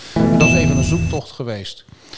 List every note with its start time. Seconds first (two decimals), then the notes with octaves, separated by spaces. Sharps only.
0.16 B2 E3 F3 A3
0.41 D#1 G#1 E2 E7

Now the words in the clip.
En dat is even een zoektocht geweest.